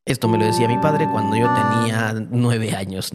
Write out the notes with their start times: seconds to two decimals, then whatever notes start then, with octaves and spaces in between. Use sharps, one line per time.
0.25 A#2 F3 G3 A5
0.69 F#2
1.44 B2 B3 D4 D5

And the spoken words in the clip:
Esto me lo decía mi padre cuando yo tenía nueve años.